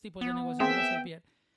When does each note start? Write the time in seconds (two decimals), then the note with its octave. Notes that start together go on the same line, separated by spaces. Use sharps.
0.21 B3
0.60 A#3 C4 G#4 E5 G5